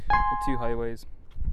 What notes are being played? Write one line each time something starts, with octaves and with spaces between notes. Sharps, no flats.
G#5 C6